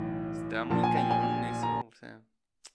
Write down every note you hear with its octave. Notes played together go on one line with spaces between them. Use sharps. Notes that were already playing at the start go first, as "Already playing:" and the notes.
Already playing: B1 A2 E3
A#1 A#2 A5
G#5
G5
G#5
A#5